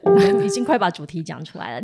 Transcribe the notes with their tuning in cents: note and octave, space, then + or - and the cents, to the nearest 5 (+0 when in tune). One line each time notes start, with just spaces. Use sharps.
G4 +20